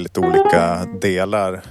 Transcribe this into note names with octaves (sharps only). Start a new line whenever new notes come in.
F#4
G4
G#4
A#3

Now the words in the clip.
lite olika delar.